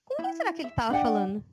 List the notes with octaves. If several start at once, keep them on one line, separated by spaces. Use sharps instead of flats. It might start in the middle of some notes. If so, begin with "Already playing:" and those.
E4
E5
D4 D5 F#5 G5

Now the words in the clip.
Com quem será que ele tava falando?